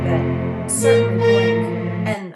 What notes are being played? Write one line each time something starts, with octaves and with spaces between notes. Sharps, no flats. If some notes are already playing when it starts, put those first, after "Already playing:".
Already playing: F2 C3 F3 A3
A2 F3 A3 A#4
A#4